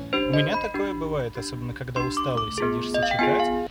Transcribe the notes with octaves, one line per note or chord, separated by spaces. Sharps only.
D4 G4 C5
D#5
B5
D4 G4
D4 G4
D4 G4 C6
D6
D6
B3 F4 G#4
D#5
F5
G5
B3 F4 G#4 G#5
F5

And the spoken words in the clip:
У меня такое бывает, особенно когда устал и садишься читать.